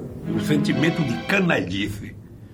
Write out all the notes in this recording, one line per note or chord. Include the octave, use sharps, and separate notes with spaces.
E3 G#3
E4 C5 E5 F#5 C#6
G5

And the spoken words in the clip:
o sentimento de canalice,